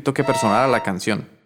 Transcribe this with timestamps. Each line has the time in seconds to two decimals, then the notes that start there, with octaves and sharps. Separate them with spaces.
0.21 E5 A#5